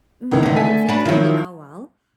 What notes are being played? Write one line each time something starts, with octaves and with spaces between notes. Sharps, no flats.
C#2 D#3 E3
D3 A3
A4 G#5 B6
D4 F#4 B4
D#3 F3 F#3 E4 F4